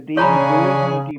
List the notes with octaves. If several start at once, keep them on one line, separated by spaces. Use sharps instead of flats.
C#3 C#4 D4 G#4 C#5 A#5 B5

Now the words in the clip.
den Bösen und die